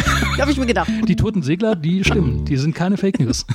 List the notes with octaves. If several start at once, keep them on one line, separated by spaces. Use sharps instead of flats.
C#2
A3
D2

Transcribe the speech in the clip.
habe ich mir gedacht. Die toten Segler, die stimmen, die sind keine Fake News.